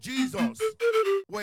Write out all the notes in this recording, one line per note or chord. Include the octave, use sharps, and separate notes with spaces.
C4
A#3
A4
A#4
A4
G4